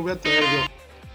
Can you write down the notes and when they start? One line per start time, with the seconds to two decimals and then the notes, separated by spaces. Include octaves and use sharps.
0.25 D#4
0.41 F4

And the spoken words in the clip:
voy a traer yo.